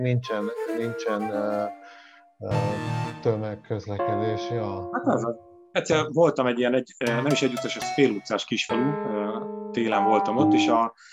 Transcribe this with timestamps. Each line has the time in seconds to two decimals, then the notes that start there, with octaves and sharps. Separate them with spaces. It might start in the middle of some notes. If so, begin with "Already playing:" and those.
0.25 C6
0.40 A#4
0.56 A4
0.68 E4
0.81 A#4
1.07 C#6
1.20 G5
1.33 D4
1.50 F5
2.51 A#2 D#3 A5
3.99 F4 C#5
7.07 C3
7.30 E5
7.57 E5
7.82 F#4
8.69 G#3 A4
9.92 G3
10.38 G#2